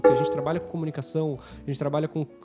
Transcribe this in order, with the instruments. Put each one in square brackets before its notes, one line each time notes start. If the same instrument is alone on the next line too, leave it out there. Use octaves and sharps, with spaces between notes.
[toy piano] D#4 G#4 B4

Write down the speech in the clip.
que a gente trabalha com comunicação, a gente trabalha com